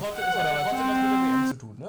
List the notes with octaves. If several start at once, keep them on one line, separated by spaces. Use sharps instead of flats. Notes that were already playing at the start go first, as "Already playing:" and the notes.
F#5
C4